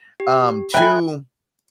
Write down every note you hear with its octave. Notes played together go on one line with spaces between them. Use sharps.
G4
C5 E5 G5 G#5 A#5 B5 F#6